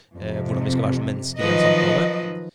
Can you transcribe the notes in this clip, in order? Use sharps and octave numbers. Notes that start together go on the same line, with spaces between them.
F2 C3
D#3 F3 F#3 B4 D#5